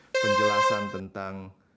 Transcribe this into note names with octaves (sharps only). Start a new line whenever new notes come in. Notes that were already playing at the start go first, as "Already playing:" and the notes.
C5